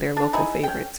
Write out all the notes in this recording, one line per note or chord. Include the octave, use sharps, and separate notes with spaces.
D4
D#4 E4 G#4
C#4 G5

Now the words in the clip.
their local favorites